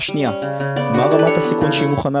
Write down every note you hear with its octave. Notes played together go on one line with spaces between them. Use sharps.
G3
C#4
C#3
C#3
B3 D5
D4 F#4
G4
E3 A4
B4
D4 C#5
B3
C#3
E4 C#5